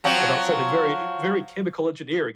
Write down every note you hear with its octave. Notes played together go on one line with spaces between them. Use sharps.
F3 F#3 C4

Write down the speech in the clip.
about something very, very chemical engineering.